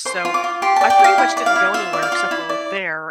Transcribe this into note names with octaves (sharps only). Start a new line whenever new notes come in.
C5 C6
F4
D6
F4
G4 C6
A5
D5
G5
G4 F5
E4
D5
F5
E4
F4 E5
D5
F5
F4
E4
D5